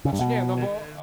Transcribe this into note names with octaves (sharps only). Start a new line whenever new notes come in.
C#3
G2
B2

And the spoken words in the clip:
Znaczy nie, no bo